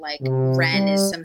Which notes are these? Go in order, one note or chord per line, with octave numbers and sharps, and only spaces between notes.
C3
G3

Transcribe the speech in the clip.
like Wren is some